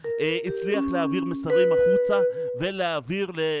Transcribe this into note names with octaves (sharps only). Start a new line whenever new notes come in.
A#4
G4
C#4
B4